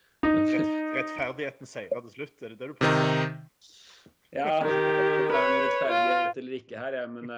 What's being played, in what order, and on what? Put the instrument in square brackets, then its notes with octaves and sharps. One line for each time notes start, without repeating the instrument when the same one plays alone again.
[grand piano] D#4
[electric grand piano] C3 D#3 D#4
[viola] D#3 G4
B4 C#5
F4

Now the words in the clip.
Rett, rettferdigheten seirer til slutt, er det det du prøver å si? Ja, jeg vet ikke om det er noe rettferdighet eller ikke her, jeg, men det